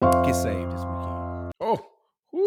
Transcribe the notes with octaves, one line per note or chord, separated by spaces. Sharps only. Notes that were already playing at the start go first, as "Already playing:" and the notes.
F2 C5 E5 F5 C6 C#6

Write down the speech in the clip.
Get saved this weekend. Oh.